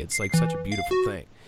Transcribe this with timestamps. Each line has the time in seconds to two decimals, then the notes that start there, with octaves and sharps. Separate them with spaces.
0.11 C7
0.34 E3
0.72 F5
0.91 F#4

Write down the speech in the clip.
It's like such a beautiful thing.